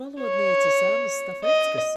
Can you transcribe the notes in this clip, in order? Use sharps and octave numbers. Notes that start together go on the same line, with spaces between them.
C#5
D#5